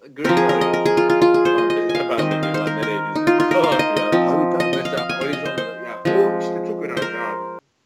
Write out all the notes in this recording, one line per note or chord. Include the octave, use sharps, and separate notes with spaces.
F3 C4 A#4
G#4
A#4
D#5
A#4
G#4
F4
F4
F4
G#4
C5
D#5
D#5
G#5
F5
D#3 C4 D#5
C5
F5
C5
A#4
A#4
D#4
F4
F4
A#4
F5
C5
D#5
D#5
F3 C4
D#5
D#5
F5
F5
G#5
F5
D#5
C5
C5
F3 G#3 C4
A#4 C5